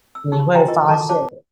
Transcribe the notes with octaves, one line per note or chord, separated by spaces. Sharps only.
E6
D#4 G4 G#4 C#6
F#4 G4 G5 G#5 A#5
F4 A#4 D#5 C#6
A4 A5 A#5 D6
C#4 C5 C#5 F5 A5 D6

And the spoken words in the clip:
你会发现